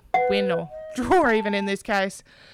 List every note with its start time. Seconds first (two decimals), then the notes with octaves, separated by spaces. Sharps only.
0.14 B4 F#5
0.70 D#5
1.00 E4
1.21 A5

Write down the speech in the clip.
win or draw, even in this case,